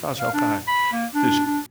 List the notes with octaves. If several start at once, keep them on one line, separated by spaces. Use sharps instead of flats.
F5
D4
B5
A#3
D4
D4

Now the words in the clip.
Waar ze elkaar dus